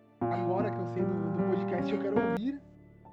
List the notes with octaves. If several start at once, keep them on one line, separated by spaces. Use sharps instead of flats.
A#2
A#2
G3
G3
C#4
A#3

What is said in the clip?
agora que eu sei do, do podcast, eu quero ouvir.